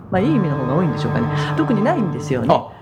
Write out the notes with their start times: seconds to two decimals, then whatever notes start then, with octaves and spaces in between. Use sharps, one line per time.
0.17 D3 D#3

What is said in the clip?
まあ、いい意味の方が多いんでしょうかね。特にないんですよね。